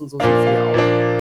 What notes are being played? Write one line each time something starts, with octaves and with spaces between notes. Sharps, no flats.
A#2 F3 A#3 D4 F5
F5
A#2 F3 A#3 D4